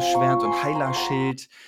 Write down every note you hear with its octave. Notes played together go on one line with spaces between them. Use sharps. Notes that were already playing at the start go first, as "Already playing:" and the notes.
Already playing: F3 C4 F4 G#5
A#5 C#6
G#5 C6
A#5
C6
F#5 A#5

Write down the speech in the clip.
Schwert und Heiler-Schild